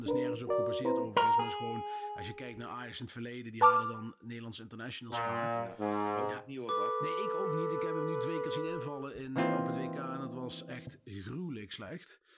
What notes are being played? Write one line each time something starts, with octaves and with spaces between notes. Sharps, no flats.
D4 A#4 B4
F#4 A#4 D5
C4 E4 B4 C5 A#5
A#4
G#4
B4 A5 D6 F6
A#2
G#2
A4 B4 D6
D#3 E3 A#3 C4 F4